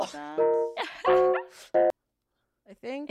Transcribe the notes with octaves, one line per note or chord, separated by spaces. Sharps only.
F4 A#4 D#5 A#5
F#4 C5 F#5 C#6
F4 C5 D#5 F#5